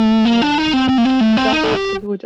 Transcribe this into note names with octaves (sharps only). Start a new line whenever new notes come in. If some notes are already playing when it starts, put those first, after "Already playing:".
Already playing: A3
A#3
D4
D#4
C4
C4
A#3
C4
A3
C4
D#4
A4
G4